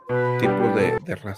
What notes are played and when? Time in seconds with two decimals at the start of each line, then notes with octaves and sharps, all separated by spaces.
0.08 B2 B4
0.43 G3 B3 D4 G4 B4
0.58 G4
0.77 B2 A4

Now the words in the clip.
tipos de, de